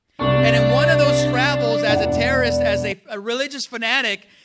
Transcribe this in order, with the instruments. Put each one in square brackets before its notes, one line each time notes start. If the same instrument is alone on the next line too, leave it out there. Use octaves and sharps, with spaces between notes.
[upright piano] C2 C#6 [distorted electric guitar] D4 [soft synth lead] D5
[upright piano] E1 F#5